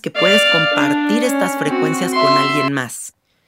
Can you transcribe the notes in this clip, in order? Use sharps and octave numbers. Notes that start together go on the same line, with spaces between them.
D5 F5
D4
C#4
C4 F#4
E5 C6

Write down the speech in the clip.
que puedes compartir estas frecuencias con alguien más.